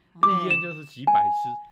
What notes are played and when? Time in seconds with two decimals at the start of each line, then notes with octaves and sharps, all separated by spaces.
0.23 D6
0.51 E7
1.07 G#5